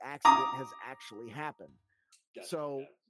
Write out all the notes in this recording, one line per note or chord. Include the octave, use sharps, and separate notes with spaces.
A#5 D6 D#6